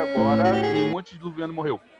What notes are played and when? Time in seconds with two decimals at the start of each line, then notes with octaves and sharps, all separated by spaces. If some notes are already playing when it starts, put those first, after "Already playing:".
Already playing: C#4
0.17 A2
0.44 F#4
0.52 G4
0.63 G#4
0.74 G#4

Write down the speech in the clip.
agora, nenhum antediluviano morreu,